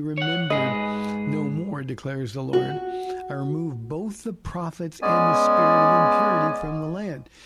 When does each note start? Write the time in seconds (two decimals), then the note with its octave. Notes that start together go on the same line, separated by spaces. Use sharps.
0.18 C#5 F#5
0.50 G#2 G#4 B4 D#5
2.53 F#4
5.02 G#3 B3 C#4 D5 G#5